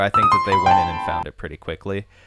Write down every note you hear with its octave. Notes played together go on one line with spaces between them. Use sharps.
E6
D#6
C6
B5
G5
A5